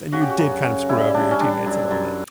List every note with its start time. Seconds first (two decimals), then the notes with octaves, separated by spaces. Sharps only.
0.12 C#3 F#4
0.21 G4
0.30 F#4
0.38 F#2
0.64 C#3
0.89 G3 E4
1.14 G3 D4
1.31 C#4
1.40 G3 D4
1.66 F#2
1.91 F#2